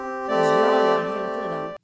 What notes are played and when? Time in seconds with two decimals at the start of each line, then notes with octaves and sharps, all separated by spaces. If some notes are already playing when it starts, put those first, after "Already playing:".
Already playing: C4 G4
0.28 A3 C4 G4 D5
0.99 A3 C4 G4